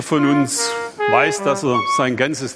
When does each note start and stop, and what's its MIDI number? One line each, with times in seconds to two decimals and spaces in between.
0.18 0.45 65
0.57 0.86 58
1.00 1.38 68
1.39 1.60 55
1.74 2.01 85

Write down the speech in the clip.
von uns weiß, dass er sein ganzes